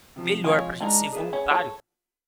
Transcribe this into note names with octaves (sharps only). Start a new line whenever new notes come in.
C3 F3
G#3 F4 C#5
G#3 D4 D#4 A#4
G#4 B4 E5
C#4
A4 C#5